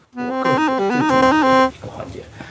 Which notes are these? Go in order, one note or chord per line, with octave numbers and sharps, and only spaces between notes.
B3
C4
C4
D#4
C4
G3
B3
D#4
C4
C4
D#4
C4